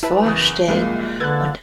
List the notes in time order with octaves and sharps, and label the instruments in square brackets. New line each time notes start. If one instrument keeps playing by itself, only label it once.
[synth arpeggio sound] E4 B4 [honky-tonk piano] A5
[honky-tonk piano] F#1 E2 D#6
[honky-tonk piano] C2 F#2 F3 [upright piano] G#3 A#3 F4
[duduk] D3 [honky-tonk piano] B4 E6 A6 [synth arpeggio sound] F#6 G#6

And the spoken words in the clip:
vorstellen und